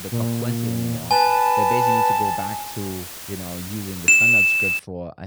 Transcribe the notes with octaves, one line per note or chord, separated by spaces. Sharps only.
A#2
B4 G#5 A5
E7